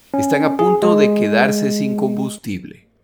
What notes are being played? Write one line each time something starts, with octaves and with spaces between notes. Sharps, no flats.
C#4
G#4
G#3